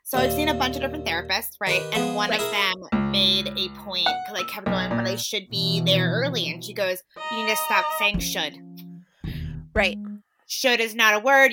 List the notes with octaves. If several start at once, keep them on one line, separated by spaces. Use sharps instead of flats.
D#2 A#2
D#3 G4 B4
F3 B3 G#4
E4 G#4 A#4
C#2
F#5
E6
B1
A#2
B2 E3 F3
D#5 A#5
F3 C#4
E1 D#2
G#3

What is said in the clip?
So I've seen a bunch of different therapists, right? And one Right. of them made a point because I kept going, but I should be there early. And she goes, "You need to stop saying should. Right. Should is not a word.